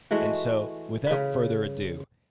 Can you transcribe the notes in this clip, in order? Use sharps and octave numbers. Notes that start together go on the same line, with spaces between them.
E3 G#3 A3 F#4
C#3 B4